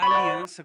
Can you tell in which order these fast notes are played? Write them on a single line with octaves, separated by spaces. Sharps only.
B5 C#6 D5 F#5 C5